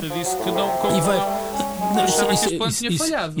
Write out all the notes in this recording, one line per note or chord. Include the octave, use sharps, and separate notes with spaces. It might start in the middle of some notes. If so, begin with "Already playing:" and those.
F3
F#3
A2
C3
E3
G3
A3
C#4
G#3
F#4
D#3
G#3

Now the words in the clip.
Costa disse que não, e vai, não, não isso, que esse plano isso, tinha isso, falhado.